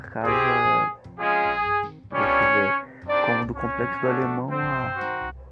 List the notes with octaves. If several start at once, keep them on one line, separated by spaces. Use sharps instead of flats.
C4 E4 G4 G#4
G#3 C#4 F4 G#4
G3 B3 C#4 D4 F4 C#5
C4 D4 D#4 G4 D5
C#4 C#5
A3 D4 F#4
C4 C5
C4 D#4 F#4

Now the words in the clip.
casa. Deixa eu ver. Como do complexo do alemão a.